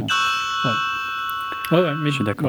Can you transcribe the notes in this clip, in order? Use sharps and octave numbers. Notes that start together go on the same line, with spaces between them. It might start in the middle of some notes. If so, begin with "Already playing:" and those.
C#6 E6 F#6 G6 E7 F#7